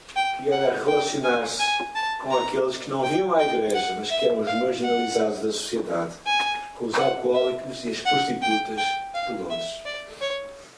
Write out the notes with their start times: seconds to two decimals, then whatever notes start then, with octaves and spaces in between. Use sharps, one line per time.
0.16 G5
0.51 F#5
0.88 G5
1.24 G#5
1.59 G#5
1.95 A5
2.31 A#5
3.03 G5
3.39 G5
3.74 F#5
4.10 E5
4.46 F5
4.82 F#5
6.26 G#5
6.98 F#5
7.34 E5
8.06 F#5
8.42 G5
8.78 G5
9.14 F5
9.50 E5
9.85 D5
10.21 C#5